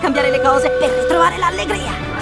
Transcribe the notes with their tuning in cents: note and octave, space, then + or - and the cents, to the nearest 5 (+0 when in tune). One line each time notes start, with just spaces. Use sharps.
B4 +45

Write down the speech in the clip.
cambiare le cose, per ritrovare l'allegria!